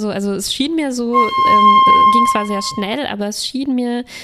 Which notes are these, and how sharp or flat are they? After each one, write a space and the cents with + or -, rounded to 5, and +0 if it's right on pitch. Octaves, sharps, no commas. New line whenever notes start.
C6 +25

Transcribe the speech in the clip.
So, also es schien mir so, ähm, ging zwar sehr schnell, aber es schien mir